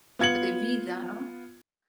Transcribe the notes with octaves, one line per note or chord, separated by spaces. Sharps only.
B3 F4 G#6 C#7 F#7